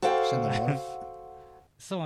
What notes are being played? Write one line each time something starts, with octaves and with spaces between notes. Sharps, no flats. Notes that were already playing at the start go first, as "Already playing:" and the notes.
F#4 A4 C5 F5 G5